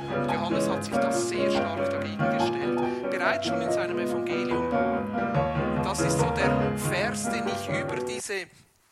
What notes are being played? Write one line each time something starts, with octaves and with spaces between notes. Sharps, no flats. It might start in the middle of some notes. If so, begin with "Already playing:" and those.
Already playing: C#2 G#5
C#3 G3 B3
G#2 G#5
E3 G#3 C#4
G#2
G3 A#3 C#4
A#2
G#3 C#4
G2 G5
G3 C#4
G#2
D#3 A#3 C#4
A#2 G#5
G3 B3
G#5
B2 G5
G3 C#4
G2 E5
E3 A#3 C#4
A#2 D#5
G#3 B3
A#2
G3 B3
E2 B4
B2 A#3 C#4
G#2
G3 A#3
D#2 C#5
D#3 G#3 B3
D#2
C#3 E3 G#3
D#2 A#4
C#3 G#3 B3
G#2 G#4
D#3 G#3
G#2
G3 A#3
G2 G4
D#3 G3 C#4
B2